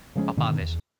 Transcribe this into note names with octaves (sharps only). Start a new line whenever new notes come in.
C#3 F3 G#3 C#4
G#2 B2 D3 D#3
E2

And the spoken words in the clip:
παπάδες.